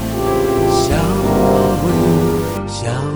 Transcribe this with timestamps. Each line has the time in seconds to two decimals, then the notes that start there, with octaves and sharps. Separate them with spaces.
0.14 C#2 F4 G4
1.21 G#1 G2 C3 A#3 F#4
1.89 E2